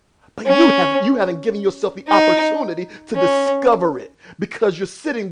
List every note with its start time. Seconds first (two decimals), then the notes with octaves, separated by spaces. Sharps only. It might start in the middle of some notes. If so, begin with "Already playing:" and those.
0.46 C#4
2.08 D#4
3.15 C#4